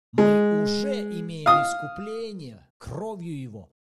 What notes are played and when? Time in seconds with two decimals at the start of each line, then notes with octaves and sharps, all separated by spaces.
0.18 G#3
1.46 F5 D#6